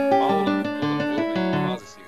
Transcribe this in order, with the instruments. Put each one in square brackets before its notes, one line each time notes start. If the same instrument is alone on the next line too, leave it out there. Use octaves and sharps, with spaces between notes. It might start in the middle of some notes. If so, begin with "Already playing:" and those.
Already playing: [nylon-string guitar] C#4
G4
G3
D4
D4
D3
D4
E4
F#3
D3